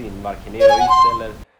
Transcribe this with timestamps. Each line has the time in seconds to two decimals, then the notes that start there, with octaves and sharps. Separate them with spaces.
0.60 C#5
0.70 G#5
0.79 F#5
0.89 C6